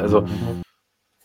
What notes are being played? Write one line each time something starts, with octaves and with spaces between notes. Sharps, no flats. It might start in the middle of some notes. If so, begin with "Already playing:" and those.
Already playing: F2
G2
G#2
G#2
A#2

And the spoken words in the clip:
Also